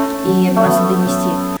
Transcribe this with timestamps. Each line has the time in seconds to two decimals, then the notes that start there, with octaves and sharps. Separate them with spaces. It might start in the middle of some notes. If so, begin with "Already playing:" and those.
Already playing: A3 C#4
0.27 F#3
0.56 A3
0.66 F#3 B3
1.06 C#4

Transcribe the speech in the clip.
и Мгм. просто донести.